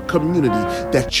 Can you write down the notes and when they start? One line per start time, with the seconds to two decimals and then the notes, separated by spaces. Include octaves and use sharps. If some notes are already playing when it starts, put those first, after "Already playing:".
Already playing: G2 C4
0.11 F3
0.29 C2
0.48 A1 F4
0.66 A1
0.85 A2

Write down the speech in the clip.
community that